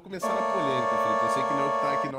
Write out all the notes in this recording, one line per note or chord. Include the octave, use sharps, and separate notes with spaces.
A3 A#3 C#5 D5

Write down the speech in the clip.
começar na polêmica, Felipe. Eu sei que não é o que está aqui na